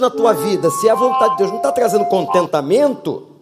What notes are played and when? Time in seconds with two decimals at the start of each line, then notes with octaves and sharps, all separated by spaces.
0.12 C#4 A4
0.64 C#6
0.90 G5 C6
1.37 F5
2.28 G5 A5 B5 C6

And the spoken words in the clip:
na tua vida, se a vontade de Deus não está trazendo contentamento,